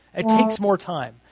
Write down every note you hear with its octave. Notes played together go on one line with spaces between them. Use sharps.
A3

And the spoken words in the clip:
It takes more time,